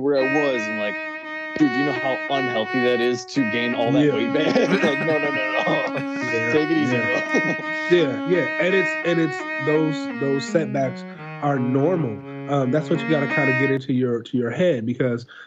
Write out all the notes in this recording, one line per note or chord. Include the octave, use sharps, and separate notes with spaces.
D#4
D#4
D#4
F#4
D#4
F#4
F#4
D#4
C#4
C#4
D#4
C#4
D#4
F#4
D#4
D#4
D#4
C#4
D#4
D#4
F#4
D#4
C#4
A#3
G#3
F#3
D#3
C#3
C#3
A#3
D#4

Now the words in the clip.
where I was. I'm like, dude, you know how unhealthy that is to gain all that Yeah. weight back? like, no, no, no, no. Yeah, Take it easy, yeah. bro. Yeah, yeah, and it's and it's those those setbacks are normal. Um, that's what you got to kind of get into your to your head because